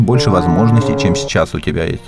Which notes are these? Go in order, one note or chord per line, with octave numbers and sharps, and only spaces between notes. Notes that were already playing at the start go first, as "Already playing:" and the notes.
D3
C#3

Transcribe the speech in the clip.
больше возможностей, чем сейчас у тебя есть.